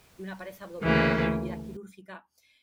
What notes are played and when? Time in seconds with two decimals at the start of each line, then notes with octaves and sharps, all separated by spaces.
0.83 D2 C#3 E3 A#3